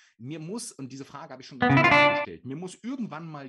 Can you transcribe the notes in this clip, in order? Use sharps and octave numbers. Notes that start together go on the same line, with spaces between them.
B3
C#3
E4
F4
D4